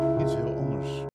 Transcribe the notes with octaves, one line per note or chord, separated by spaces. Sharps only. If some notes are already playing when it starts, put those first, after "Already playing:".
Already playing: C#2 E4
C#2
C#3